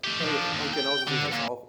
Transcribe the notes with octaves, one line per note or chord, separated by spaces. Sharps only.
A3 G4
F3 D4
D#2
G5
D3
A#2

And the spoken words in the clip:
ey, und genauso sehe ich das auch.